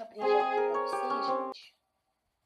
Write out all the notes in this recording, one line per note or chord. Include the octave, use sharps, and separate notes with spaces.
C4 G#4
D#5
A#4
C#5
G4
C#4
C4